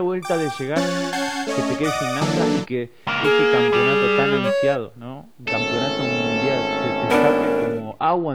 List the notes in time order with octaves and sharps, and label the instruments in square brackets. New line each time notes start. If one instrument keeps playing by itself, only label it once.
[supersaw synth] G5 D6
F3 C#4 C#5 F#6 A6
C#4 F#5 A5 G6 G#6 C7
A3 C#4 C#5 D#5
D5 D#5 F#5 D6 D#6
D3 E3 F#3 A#3 D4 A4
[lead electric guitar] C#2 A#3
[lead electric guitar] A#3 [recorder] G#4
[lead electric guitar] G3
[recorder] C#5
[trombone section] G#1 A3 C#4 [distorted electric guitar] A4
[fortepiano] B3 D4 [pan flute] A#4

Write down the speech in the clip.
vuelta de llegar que te quedes sin nafta y que ese campeonato tan ansiado, ¿no? Un campeonato mundial se te escape como agua